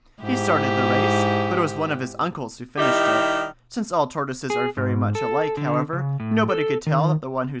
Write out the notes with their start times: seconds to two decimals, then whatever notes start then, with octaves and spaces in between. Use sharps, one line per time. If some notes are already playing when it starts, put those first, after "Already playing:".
0.22 G#2 E4 G4
2.78 D#3 G3 D#4 E4 G4
4.50 G#4
4.77 G#2
5.15 A4
5.57 D3
5.93 C#3
6.20 A2
6.49 A4
6.86 D#3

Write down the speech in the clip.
He started the race, but it was one of his uncles who finished it. Since all tortoises are very much alike, however, nobody could tell that the one who